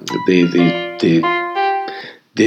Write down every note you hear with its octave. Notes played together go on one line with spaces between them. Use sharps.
B5
F5
F4 D5
F4 C6
G4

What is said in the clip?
de,